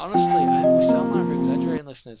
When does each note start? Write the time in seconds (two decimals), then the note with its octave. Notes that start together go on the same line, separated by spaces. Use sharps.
0.14 F3 G5
0.31 G5
0.39 C3
0.48 G5
0.64 C3 D#5
0.89 A#3
1.14 F3
1.38 C3